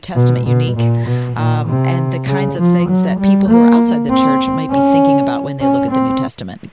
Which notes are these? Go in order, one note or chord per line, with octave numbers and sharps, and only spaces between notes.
B2
B2
A#2
B2
A#2
C3
C#3
F3
F#3
G3
A#3
C4
C#4
C#4
C4